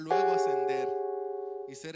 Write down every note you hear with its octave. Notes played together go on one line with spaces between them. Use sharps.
G4 G#4 C#5 F#5 G#5